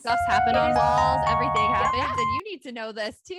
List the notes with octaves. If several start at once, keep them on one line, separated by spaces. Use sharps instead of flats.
F5
F#5
D#5
G#5
A#5
C#6
C#6
C6
C6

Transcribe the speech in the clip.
stuff's happen on is- walls, everything Yep. happens, and you need to know this too.